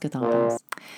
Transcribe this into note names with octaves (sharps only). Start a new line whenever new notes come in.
A#2